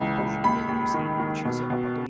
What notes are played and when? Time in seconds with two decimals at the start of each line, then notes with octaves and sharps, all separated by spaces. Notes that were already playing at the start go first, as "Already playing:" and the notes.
Already playing: C#2 C#3 E3
0.18 C#2
0.44 D#2 B5
0.69 D#2
0.94 D#3
1.20 D#3
1.45 B2
1.70 B2